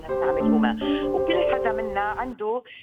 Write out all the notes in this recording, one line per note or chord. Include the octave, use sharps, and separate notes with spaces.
G4 C5
G4 C5
A3 D4
D4 G4
G4 C5
G4 C5
C5
A4 D5
G4 C5
G4 C5